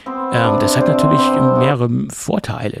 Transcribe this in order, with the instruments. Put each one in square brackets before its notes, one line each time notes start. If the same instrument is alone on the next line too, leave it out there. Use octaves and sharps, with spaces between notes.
[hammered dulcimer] B3 C4 C5
C3 D4 D5
C3 C4 C5
B3 C4 C5
C3 B3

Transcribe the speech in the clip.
Ähm, das hat natürlich mehrere Vorteile.